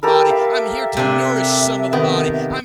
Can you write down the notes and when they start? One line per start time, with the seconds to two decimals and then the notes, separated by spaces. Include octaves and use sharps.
0.03 G4 A4 A#4 B5
0.30 E5 F5
0.97 C3 D4
1.93 D#3 B3